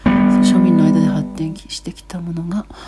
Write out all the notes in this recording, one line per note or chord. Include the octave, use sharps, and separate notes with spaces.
G3 B3